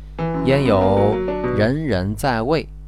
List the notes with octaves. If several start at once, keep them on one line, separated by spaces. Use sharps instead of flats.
E3
F#2
F#2
B3
A#3
F#3
F#3
D4
B2